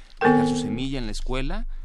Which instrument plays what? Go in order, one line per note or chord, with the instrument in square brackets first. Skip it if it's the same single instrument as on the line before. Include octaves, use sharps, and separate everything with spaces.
[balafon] D#3 B3 C4 A4 A#4 G5